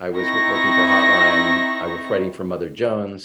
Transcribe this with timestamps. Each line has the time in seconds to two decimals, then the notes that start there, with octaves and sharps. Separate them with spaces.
0.14 C4 D#4 E4 C#6 A#6